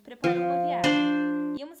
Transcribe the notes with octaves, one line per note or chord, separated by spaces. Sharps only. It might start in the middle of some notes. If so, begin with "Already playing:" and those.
F3
D4 C5 D5